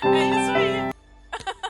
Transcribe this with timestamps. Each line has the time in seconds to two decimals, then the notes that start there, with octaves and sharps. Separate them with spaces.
0.02 C3 G3 C4 A5
0.20 A5
0.31 A5
0.37 G5
0.55 C3 G3 C4 E5